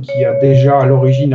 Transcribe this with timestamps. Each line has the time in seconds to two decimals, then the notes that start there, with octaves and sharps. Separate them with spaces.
0.09 C#5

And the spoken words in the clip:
qui a déjà à l'origine,